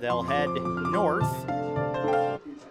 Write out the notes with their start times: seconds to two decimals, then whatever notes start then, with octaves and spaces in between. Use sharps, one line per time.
0.10 F2 C6
0.28 D6
0.37 F3 C4
0.47 D6
0.65 F2 D6
0.77 F6
0.85 D6
0.93 F3 C4 C6
1.21 C3 A5
1.48 A3 D4 A4 F5
1.76 C3 D5
1.94 C5
2.04 A3 D4 A4 G5
2.13 F5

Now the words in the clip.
They'll head north